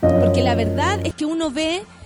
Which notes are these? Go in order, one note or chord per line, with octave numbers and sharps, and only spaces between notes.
F#2 F3 D#5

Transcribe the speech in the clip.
porque la verdad es que uno ve